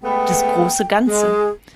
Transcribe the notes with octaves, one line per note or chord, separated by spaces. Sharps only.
G#3 A3 B3 G5
G#3 G#4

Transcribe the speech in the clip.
das große Ganze.